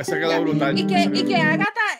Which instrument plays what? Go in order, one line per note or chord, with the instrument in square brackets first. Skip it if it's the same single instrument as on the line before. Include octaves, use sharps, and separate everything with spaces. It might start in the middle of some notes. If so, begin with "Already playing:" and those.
[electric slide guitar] G4
D4
[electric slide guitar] D#3 [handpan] A3
[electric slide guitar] G3
[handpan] G#3 [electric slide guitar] D4
[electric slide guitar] B3
[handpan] G#3
[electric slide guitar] D#3 [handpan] G3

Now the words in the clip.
Ese quedó brutal. Y que, y que Agatha,